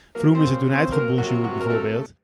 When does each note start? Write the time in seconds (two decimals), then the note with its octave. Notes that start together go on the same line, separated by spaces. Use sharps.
0.15 F#3 A#3 A#4
0.35 C4 C5
0.41 C#3
0.66 C#3
0.73 C4 C5
0.92 F#3 A#3 A#4
1.18 C3 F#3 F#4
1.44 C3 F#3 F#4
1.61 A#4
1.70 A3 A4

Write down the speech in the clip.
Vroom is er toen uitgebonjourd bijvoorbeeld.